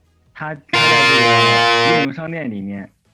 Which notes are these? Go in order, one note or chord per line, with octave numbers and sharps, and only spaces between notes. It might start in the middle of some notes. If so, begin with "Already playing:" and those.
F4 A#4